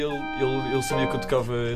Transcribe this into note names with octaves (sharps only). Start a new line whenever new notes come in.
D#4 G5
F#3 A#4 C5 D#5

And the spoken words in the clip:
ele, ele, ele sabia que eu tocava